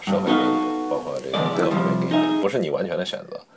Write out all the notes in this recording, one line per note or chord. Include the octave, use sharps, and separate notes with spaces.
G2
B3 D#4 F#4 A4 B4 F5
E2 G#2 D3 F3 G#3 D5
E4
C3 F3 G3
D#4 G#4 E5